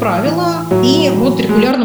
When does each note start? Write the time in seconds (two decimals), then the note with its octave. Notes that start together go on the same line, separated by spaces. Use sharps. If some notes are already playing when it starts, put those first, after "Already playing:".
Already playing: A2
0.26 E3
0.71 A2 F#3
1.16 E3
1.49 G#3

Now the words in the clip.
правила и вот регулярно